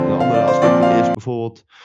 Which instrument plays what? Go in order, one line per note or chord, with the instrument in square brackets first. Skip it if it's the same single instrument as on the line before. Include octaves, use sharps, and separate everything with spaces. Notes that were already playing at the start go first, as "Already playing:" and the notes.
Already playing: [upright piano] D3 F3 C4 C5
F5
D5
C5
A#2 F3 C4 D5
F5